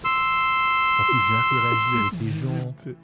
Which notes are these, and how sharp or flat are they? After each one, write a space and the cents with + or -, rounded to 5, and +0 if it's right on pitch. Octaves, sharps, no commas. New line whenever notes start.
C6 +0 E6 +0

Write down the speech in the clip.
passe. En plus, j'interagis avec les 10 000, gens.